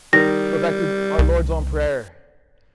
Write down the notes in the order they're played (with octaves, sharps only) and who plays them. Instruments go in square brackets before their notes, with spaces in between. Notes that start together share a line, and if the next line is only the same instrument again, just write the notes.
[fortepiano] D#3 [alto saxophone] G3 [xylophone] A#6
[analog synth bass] C2